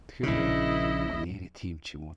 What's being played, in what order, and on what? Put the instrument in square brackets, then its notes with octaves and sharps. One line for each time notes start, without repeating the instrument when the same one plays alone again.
[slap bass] A#1 C#3 [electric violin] E4 D#5